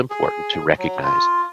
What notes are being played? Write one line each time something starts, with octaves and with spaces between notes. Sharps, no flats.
G#4
F#3
F4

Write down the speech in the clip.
important to recognize